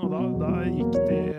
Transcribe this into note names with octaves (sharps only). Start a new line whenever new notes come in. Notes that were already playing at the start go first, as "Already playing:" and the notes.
F#3
B2
E2
F#3
E2
A#3
A#3 C#5
F#3